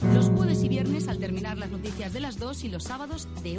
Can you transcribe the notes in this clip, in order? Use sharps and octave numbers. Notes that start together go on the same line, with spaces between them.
A#2 F3 F#3 G#3